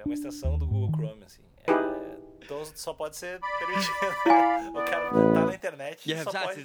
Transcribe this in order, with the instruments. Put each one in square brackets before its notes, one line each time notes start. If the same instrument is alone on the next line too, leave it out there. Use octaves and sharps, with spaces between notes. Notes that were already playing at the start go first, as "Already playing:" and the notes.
[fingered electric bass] D4
D#2
G#2
D#3
[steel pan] D#4 E4 G4 G#4 B4
[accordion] D5 B5
[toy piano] E4 G#5 [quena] F5
[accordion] B3 [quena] D5
[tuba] A1 [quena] B4